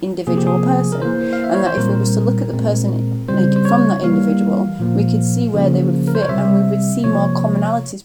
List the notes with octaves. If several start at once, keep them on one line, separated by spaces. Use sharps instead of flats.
C3 F3 A#3 G#4
G4
G#4
A#4
E3 A#3 C5
F5
E5
C#5
C5
A#2 G3 C4 A#4
A#2 G#3 C4
C#3 G3 C4 C5
C5
C#5
E3 G3 A#3 F5
A#2 F3 A#3
C#3 F3 A#3
A#4
C5
C#5
C3 G3 C4 E5
C3 F3 A#3 C#5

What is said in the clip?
individual person and that if we was to look at the person like from that individual we could see where they would fit and we would see more commonalities